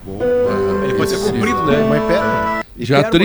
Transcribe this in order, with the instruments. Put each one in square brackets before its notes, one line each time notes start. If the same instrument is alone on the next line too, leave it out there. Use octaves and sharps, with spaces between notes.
[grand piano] B3 [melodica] F#5
[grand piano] G3 [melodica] C5
[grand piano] G3 [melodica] A3
[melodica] A3
B3
F#4
[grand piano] A3 [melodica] D5
[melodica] E4
B4
E5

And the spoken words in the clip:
Bom, ah, Ele pode ser comprido, então. É né? uma hipérbole. Dia Hipérbole.